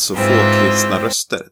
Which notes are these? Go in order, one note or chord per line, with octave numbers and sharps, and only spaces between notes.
G#2 E3 C4 F4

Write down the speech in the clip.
så få kristna röster